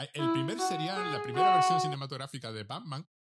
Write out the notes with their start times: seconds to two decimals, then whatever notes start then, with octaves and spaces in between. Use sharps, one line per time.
0.19 E4
0.59 F#4
0.97 G#4
1.36 F#4